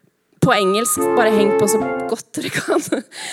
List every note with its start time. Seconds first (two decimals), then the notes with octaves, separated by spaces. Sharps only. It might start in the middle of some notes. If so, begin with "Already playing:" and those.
0.45 D#6
0.97 C#4 F4 A4
1.38 C#4
1.80 C4 F5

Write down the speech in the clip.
på engelsk, bare heng på, så godt dere kan.